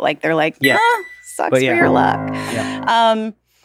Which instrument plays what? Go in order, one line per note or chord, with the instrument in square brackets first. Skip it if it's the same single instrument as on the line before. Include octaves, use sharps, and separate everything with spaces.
[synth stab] B6
[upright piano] G#1 C4